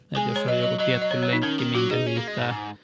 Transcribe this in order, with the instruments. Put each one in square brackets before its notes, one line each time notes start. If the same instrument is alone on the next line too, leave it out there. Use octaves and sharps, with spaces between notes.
[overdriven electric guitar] G#3 [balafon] G#5
[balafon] C#5
[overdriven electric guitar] F#3 [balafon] D#5
[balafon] D#5
[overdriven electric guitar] F#3 [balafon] D#5
[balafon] D#5
C#5
C#5
D#4
[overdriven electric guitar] D#3 [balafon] C#4
[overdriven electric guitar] D#3
[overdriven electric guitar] F#3 [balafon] F#4
[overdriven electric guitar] D#4 [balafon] G#4
[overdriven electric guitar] C#4
A#3
G#3
G#2